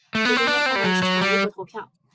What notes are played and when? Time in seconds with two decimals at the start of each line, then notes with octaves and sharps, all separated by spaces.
0.15 A3
0.25 B3
0.37 C4
0.47 D4
0.66 C4
0.76 G3
0.84 F#3
1.03 F#3
1.21 G3